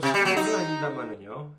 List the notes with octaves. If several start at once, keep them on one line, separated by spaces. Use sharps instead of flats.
C3
G3
F#3
D#4